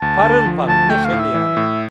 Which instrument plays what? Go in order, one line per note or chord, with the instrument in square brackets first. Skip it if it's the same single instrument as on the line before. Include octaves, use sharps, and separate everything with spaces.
[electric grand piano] D2 [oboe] A5
[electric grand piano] D3
F3
[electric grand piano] D2 [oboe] A5
[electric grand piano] A3 [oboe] G5
[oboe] F5
[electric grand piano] A2
[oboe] E5
[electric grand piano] E3
A2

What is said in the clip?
parıl parıl. Neşeli yani.